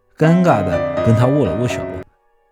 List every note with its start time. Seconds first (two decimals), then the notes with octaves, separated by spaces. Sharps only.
0.23 C4 E5
0.48 D3 D#5
0.72 F2 D5
0.97 F2 D#5
1.21 C#3 D5
1.45 G#1 D#5
1.70 F#2 E5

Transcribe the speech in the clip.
尴尬的跟他握了握手。